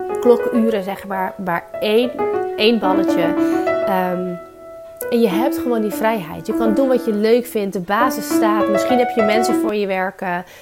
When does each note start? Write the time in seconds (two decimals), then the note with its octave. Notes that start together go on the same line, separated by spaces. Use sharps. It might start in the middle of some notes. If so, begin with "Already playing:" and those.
Already playing: F#4
0.09 G#4
0.24 G#4
0.39 B4
0.54 C#5
1.13 E5
1.74 E5
2.03 D5
2.19 G#4
2.33 F#4
2.83 D4
2.93 E4
3.08 D4
3.22 D4
3.37 E4
3.52 F#4
3.67 E5
3.82 E5
5.01 B4
5.31 E4
5.92 D4
6.50 E4
6.65 D4
8.00 D4
8.30 E4
8.60 C#5
8.75 E5
8.89 F#5
9.19 E5
9.34 F#4
9.49 E4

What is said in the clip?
klokuren, zeg maar, maar één, één balletje. Um, en je hebt gewoon die vrijheid. Je kan doen wat je leuk vindt. De basis staat. Misschien heb je mensen voor je werken.